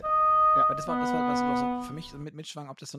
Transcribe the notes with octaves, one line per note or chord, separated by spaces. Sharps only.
D#5
B3